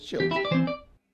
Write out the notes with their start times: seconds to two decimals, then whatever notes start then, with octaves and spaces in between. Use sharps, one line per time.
0.20 E2 G4
0.31 E4
0.36 G4
0.45 D5
0.51 E3 C5
0.54 C4
0.67 D5